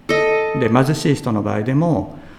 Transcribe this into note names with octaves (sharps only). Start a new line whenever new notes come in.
A4 D#5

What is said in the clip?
ル。で貧しい人の場合でも